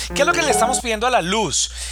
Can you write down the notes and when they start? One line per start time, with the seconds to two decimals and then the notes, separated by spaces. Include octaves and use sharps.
0.10 F3
0.30 D3
0.50 G#3 F#5